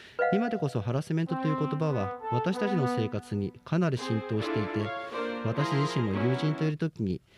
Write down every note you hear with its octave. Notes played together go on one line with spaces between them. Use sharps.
B4 C5 D#5 F5 F#5
C4
B3
A4
B3
C4 G#4 C5
D4 E4 F4 G#4 A4 D5
C#5 F5
A#3 D4 F4 A#4 C5 D5
F3 E4 G#4 A#4 A#5 C6
F#3 B3 C#4 E4 F#4